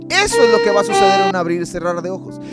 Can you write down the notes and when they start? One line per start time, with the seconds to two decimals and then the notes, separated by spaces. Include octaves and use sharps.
0.32 A#4
0.91 G4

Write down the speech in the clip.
Eso es lo que va a suceder en un abrir y cerrar de ojos.